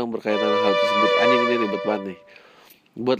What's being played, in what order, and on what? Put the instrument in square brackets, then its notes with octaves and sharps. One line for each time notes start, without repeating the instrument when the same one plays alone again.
[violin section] B4 D5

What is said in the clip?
dong berkaitan hal tersebut. Anjing ini ribet banget nih. Buat